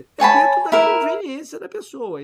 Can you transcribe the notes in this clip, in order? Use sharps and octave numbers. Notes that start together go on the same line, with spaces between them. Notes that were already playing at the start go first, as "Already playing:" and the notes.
C#5 G#5 A5 B5
E4 A#4